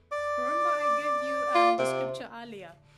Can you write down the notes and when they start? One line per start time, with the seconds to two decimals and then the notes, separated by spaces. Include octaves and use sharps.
0.12 D5 D6
1.55 F4
1.79 C3